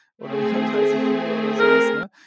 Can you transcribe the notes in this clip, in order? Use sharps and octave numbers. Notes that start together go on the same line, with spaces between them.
A3 C4 G#4
A#4